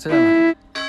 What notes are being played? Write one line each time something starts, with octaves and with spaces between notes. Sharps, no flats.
E4